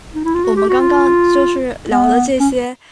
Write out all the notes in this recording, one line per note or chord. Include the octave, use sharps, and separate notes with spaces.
D#4
E4
F4
F#4
G4
F#4
F4
B3
C#4